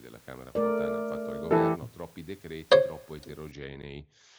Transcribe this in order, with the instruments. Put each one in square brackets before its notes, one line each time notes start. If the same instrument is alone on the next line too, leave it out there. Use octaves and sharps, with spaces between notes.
[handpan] A3 A#4 D5
[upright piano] E3 A4 [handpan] G4 E5
[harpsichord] C5 C#5